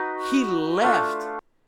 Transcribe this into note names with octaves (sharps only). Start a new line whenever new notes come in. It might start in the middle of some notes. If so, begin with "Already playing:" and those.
Already playing: D#4 F#4 B4 D#5
A3 D4 F4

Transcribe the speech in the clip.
He left.